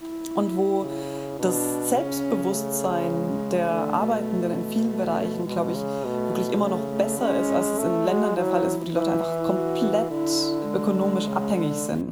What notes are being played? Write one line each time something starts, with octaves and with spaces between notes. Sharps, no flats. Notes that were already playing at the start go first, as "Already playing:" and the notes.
Already playing: E4
C#3
B2 D4
C#3 C#4
A3
G#3
D3 A3
B2
A3
B2 G#3
C#3
B2 A3
C#3 A3
A3
G#3 C#4
A3
G#3 F#4
F#3 E4
E3 E4
F#4
D3 E4
G#3
C#3
D3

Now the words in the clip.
und wo das Selbstbewusstsein der Arbeitenden in vielen Bereichen, glaube ich, wirklich immer noch besser ist, als es in Ländern der Fall ist, wo die Leute einfach komplett ökonomisch abhängig sind